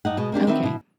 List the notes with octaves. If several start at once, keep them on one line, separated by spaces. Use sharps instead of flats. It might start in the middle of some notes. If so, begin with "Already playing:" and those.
G2 D#4 F#5
B2 G#3
A#3 C4 D4 G4
D#3 C4 D4 F#4 B4 E5
B2 E4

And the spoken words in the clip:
Okay.